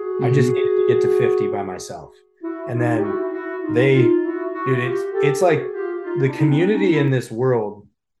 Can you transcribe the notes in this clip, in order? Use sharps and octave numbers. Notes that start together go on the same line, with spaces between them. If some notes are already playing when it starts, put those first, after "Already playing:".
Already playing: F#4 G#4
E4 F#4
D#4 F4
G4
E4 F#4
E4 F#4
D#4 F4
D#4 F4
E4 F#4
E4 F#4
F#4
F4 G4
G4 A4
F#4 G#4
F4 G4
D#4 F4
D4 E4
D#4
C4 D4
C#4 D#4
D#4
D4 E4